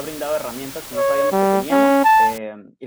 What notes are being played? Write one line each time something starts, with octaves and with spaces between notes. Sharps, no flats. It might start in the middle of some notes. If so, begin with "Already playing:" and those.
C#5
G3
C#4
A5